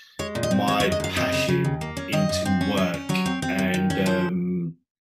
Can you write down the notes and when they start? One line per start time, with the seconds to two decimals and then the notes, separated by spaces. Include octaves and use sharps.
0.19 G#3 C#5
0.35 A#2
0.43 D#5
0.51 C4
0.68 G#3 C#5
0.80 C#5
0.84 F#2
0.92 D#5
1.00 F#2 F5
1.16 C4 D#5
1.32 C#3
1.48 C#3
1.64 D#2
1.81 A#3
1.97 C#4
2.12 D#3 D#5
2.29 F#2
2.45 C4
2.61 C#4
2.77 C#4
2.94 C#4
3.09 F#3 C#5
3.26 C4
3.42 C4
3.58 D#3
3.74 D#3
3.90 C#4
4.06 F3 C5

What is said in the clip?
my passion into work. And um,